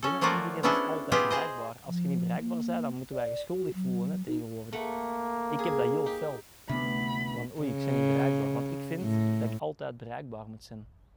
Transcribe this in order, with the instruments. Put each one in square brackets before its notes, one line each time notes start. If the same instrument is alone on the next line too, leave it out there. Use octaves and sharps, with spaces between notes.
[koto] C#4 A4
F3 A3 A#3 F4 F#4 D5
B3 C#4 D4 E4 G#4 A4
B3 E4 F4 G4 G#4
G#4 C5 D#5
[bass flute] F3
A#3
D5
F#4
F#3
D#4
[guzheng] A3 F#5 [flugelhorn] A#3
[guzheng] G#4
D#4 G4
[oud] D2 [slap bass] C3 D4 [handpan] B3 E5 [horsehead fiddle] B5
[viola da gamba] C#3
A2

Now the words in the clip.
binnen, iedereen is altijd bereikbaar. Als je niet bereikbaar bent, dan moeten wij je schuldig voelen hè, tegenwoordig. Ik heb dat heel fel. Van oei, ik ben niet bereikbaar. Want ik vind dat ik altijd bereikbaar moet zijn.